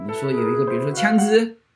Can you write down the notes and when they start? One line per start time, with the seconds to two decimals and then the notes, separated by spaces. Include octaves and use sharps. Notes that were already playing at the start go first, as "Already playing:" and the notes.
Already playing: E4
0.08 A4 B4
0.29 G#4
0.38 A#4
0.48 E4
0.67 B4 C5
0.88 F#4
0.97 F5
1.07 F#4
1.18 F#5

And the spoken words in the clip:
你说有一个，比如说枪支